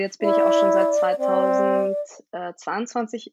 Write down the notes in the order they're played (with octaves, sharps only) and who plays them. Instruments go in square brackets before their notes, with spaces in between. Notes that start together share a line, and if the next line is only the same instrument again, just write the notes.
[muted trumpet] E4 [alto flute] D5
[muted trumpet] C4 [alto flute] D5